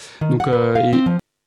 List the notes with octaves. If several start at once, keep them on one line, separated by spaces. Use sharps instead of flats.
D#3
F#5
B4
F5
C4
F3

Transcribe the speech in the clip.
donc et,